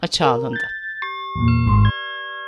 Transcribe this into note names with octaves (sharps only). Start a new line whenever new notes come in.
A#4
G6 A6
E2 A#2
G#1 G#2 C6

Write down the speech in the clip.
açığa alındı.